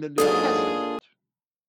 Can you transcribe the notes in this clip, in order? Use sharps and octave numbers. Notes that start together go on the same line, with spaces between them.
G#2 F#3 A#3 D4 F4 G#4 A4